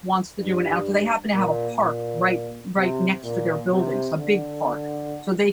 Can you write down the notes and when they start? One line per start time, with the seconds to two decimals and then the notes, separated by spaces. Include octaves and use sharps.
0.38 G2
1.34 A#2
1.81 A#2
2.76 C3
3.23 A#2
3.71 C3
4.19 D3